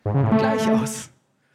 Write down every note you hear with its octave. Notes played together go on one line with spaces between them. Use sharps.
G#2
C#3
A2
A3